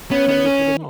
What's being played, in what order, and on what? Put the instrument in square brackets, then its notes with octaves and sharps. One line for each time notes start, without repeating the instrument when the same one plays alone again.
[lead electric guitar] B3 [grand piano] C#4
[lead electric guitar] B3
C#4